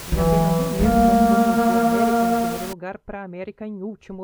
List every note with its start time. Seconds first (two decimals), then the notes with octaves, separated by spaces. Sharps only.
0.12 E3 F#3
0.79 G3 A3 A#3